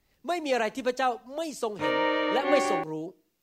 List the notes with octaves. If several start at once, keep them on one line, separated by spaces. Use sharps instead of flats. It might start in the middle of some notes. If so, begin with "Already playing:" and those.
D#4 A#4 C5 D5
D4 F#4 G4 C#5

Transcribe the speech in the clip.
ไม่มีอะไรที่พระเจ้าไม่ทรงเห็นและไม่ทรงรู้